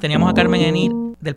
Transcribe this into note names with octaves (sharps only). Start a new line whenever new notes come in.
F1
D#2
D#3
A#3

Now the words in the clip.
teníamos a Carmen Enir del